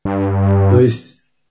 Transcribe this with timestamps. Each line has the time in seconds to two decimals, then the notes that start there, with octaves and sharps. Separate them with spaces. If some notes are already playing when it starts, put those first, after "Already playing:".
0.05 G2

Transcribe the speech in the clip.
То есть,